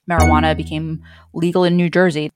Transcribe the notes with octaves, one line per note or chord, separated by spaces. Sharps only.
E2 F#5 C#7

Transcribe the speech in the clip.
Marijuana became legal in New Jersey.